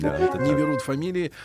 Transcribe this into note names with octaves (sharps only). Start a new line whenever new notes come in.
D4
C#5
F#4
C#4
C5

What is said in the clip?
Да, это не так. берут фамилии.